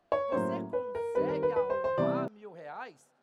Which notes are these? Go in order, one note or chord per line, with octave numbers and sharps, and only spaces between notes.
C#5
A2 F#3 A#3 C#4 C5
B4
A#4
D#3 G3 C4 B4
A#4
B4
B4
C5
C5
C3 E3 G3 B3 D5